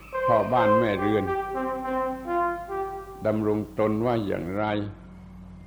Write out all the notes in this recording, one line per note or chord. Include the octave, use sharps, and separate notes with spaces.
C5
C5
G4
G4
C4
C4
F4
G4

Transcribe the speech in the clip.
พ่อบ้านแม่เรือนดำรงตนว่าอย่างไร